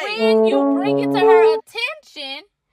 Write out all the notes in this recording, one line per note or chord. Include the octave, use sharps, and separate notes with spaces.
A3
C#4
C#3
A4